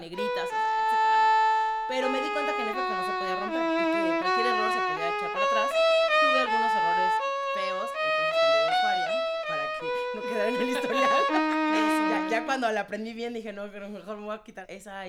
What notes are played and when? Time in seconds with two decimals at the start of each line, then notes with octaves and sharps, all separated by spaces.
0.15 B4
0.52 A4
2.01 G#4
2.75 F#4
3.50 E4
4.24 F#4
4.99 G#4
5.37 C#5
5.73 E5
6.10 D#5
6.48 A4
7.22 C#5
7.96 D#5
8.33 E5
8.71 F#5
9.08 E5
9.46 D#5
9.82 B4
10.20 B4
10.94 C#5
11.32 D#4